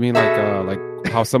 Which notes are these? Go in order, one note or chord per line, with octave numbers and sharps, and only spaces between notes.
B2 F#4 G#4 A4 E5